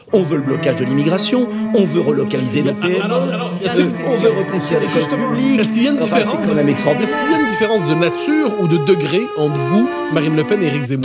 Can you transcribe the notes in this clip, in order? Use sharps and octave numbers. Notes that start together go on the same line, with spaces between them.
D3
E3
G#3
A3
G#3
G#3
G#3
F3
F3
E3
D3
A3
G#3
G#3
B3
A4
F4
G#4
G#4
F4
D4
B3